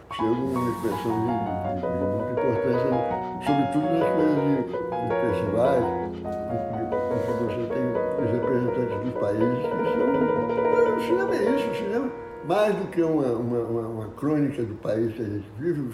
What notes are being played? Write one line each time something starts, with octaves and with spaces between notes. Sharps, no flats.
C#6
A#3 G#5 B5
F#2
A#5 C#6
F3
F#2 G#5 B5
F#5 A#5
F#2
F5 G#5
F#2
D#5 F#5
B2 C#5 F5
B4 D#5
B2
B4 D#5
B2
B4
D#4 A#4 C#5
A#4 C#5
B2
B4 D#5
B2
F5 G#5
F#3 F#5 A#5
F#3
F5 G#5
C#4
F#3 C#5 F5
B4 D#5
F#3
B4
F#3
A#4
F3 A#4
B4
F3
F5 G#5
F3
A#4 C#5
F2 B4
A#4
F3
B4
F2
F#5 A#5
G#3
G#3 D#5 F#5
A#2 C#5 F5
A#2 D#5 F#5
B4 D#5
A#2
A#4 C#5
A#2
B4
F#3 B4 D#5
D#4 A#4 C#5
F#3 B4 D#5
A#2 A#4 C#5
A#2 B4
F#3 A#4
D#4 B4
D#4 B4
A#3 B4
D#4 A#4
B4
A#4
B4
A#3 A#4
B4
A#4
D#3 B4
A#4
B4
A#2 A#4
B4
A#4
B4
D#4 A#4
B4
A#4
A#2 B4
A#4
D#4 B4
B4
D#4
B4
A#4 C#5